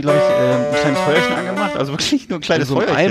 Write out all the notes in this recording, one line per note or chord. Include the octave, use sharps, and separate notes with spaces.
F#3 D5
B3
D3
D3
F#3
B3
B2
D4